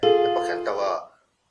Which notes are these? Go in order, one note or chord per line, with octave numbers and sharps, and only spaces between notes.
F4 G#4 A4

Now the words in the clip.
やっぱケンタは、